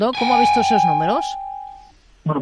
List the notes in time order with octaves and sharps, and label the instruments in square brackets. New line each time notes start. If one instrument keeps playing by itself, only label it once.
[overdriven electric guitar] G5 G#5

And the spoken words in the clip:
¿Cómo ha visto esos números? Bueno,